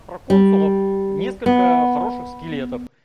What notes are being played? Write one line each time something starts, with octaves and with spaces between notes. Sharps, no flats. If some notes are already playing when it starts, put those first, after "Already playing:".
G3
B3